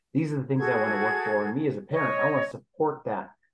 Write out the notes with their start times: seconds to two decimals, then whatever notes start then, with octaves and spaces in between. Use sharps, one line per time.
0.57 F#4 G#4 A4 G#6
1.91 C#5 D#5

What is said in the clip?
These are the things I want to work for. And me as a parent, I want to support that.